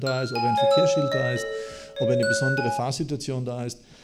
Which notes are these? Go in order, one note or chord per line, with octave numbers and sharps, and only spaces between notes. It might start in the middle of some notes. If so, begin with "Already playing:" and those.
F6
G#5
C#5
E6
D#5
A4
C#5
F#6
G#5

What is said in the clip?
da ist, ob ein Verkehrsschild da ist, ob eine besondere Fahrsituation da ist